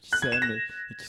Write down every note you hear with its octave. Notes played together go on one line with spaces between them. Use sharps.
F#6
G#6
E7
A#6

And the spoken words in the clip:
qui s'aiment et qui